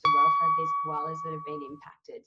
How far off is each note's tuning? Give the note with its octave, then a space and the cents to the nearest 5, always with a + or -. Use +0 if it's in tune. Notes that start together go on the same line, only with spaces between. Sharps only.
C#6 +35